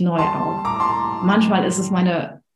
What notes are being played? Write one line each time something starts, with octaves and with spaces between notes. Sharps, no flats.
G3 A5 C6
G3
A2 A#5 D6
A5 C6
A2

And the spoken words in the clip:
neu auf. Manchmal ist es meine,